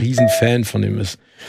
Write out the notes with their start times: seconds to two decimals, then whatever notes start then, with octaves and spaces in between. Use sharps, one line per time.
0.18 E5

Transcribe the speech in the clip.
riesen Fan von ihm ist.